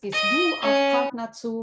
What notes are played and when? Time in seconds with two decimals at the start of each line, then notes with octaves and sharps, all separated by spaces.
0.12 D#5
0.62 C#4